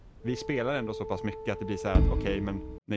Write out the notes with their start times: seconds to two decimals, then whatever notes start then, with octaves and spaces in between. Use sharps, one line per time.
0.23 A4
1.95 D#4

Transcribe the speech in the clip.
vi spelar ändå så pass mycket att det blir så här att okej, men när